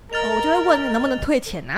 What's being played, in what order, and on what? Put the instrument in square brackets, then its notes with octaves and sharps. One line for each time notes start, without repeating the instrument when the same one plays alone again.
[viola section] A#4 [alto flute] D#5 [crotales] F6 A6 F7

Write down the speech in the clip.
哦，我就会问你能不能退钱啊？